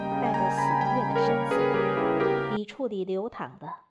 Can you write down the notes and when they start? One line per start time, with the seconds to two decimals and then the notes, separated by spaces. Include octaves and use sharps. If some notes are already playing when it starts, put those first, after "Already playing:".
Already playing: C#3 G3 A#3 D#5 G5 A#5
0.12 C#3
0.26 G#5
0.34 A#3 G5 A#5
0.58 C#3 G#5 B5
0.71 B5
0.81 G3 G5 A#5
1.04 C#3
1.16 A#4 C#5
1.27 A#3
1.50 C#3 G#4 B4
1.74 G3 G4 A#4
1.97 C#3 E4 G#4
2.20 B3 G4 A#4